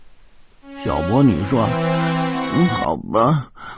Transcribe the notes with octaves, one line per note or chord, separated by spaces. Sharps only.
C#4
E3 C4
F#5 C#6 A#6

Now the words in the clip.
小魔女说：“嗯，好吧。”